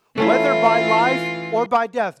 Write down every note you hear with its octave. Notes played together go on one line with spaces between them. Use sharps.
E3 A3 C#4 E4 F4